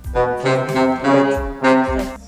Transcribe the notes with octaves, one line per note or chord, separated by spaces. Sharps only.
B2
C3
C3
C#3
C3